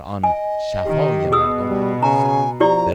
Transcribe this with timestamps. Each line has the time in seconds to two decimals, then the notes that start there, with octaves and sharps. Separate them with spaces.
0.23 D#5 G#5
0.86 D#3 G4
1.32 B2 G#4 D#6 E6
1.68 G3
2.03 C#3 G#5 A#5
2.60 F3 E4 G4 D5 A#5